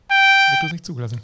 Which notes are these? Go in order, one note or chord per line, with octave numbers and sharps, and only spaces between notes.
G5